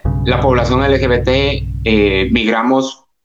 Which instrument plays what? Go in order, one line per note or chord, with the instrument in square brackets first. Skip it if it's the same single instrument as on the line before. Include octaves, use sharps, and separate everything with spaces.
[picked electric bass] B1 G2 C#3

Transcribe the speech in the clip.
la población LGBT eh, migramos